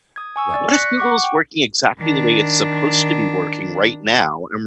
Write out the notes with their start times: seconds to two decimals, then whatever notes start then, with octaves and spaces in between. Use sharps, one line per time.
0.16 D#6 G#6
0.36 G#5 C#6 E6
0.54 D5
0.72 C#6 F#6 A#6 B6 C#7
0.98 F#5 C#6 D6
1.24 G5
2.00 D#3 D4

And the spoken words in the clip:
Yeah. What if Google's working exactly the way it's supposed to be working right now, and